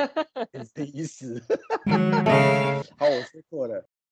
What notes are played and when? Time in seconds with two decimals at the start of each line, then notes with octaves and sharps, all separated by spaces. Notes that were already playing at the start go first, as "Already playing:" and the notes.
1.86 D#3 F3 F#3 G#3
2.26 C#3 A3 D#5 F5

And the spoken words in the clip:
什么意思？好，我说错了。